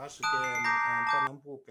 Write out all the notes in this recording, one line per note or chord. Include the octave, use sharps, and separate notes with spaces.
A5 D#6 F#6 D7
C7
C7
A#5 D6 G6 A#6
A5 D6 G6